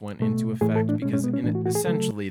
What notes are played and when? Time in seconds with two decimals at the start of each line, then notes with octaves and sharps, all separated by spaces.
0.20 B2 A3
0.61 A2 E3 A3 G#4
0.76 A4
0.89 D4
1.02 B2 G#3 C#4
1.14 C#4
1.24 B3
1.34 C#4
1.44 A2 E3 A3 D4
1.55 F#4
1.66 F#4
1.75 G#4
1.86 C#3 F#3 A3 A4